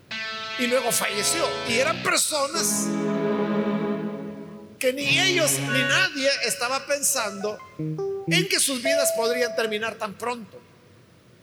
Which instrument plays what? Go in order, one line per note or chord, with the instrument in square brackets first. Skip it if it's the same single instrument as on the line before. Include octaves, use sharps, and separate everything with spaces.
[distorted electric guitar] A3
[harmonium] E2 C#3 B4
[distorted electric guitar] B1
[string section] E3 G#3 A3 C#4 E4
[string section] C#3 [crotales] F#7
[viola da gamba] C#5 [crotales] F#6 A#6
[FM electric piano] E5
F#5
C6
D#3
G4
E3
[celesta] E5